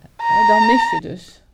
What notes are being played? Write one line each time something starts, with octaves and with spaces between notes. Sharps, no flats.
A#5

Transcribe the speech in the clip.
dan mis je dus.